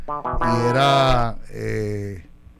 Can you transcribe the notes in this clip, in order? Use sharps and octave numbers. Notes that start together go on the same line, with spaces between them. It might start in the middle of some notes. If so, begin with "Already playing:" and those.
D3
B2 E3
B2 E3 E4 B4 E5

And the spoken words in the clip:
y era, eh,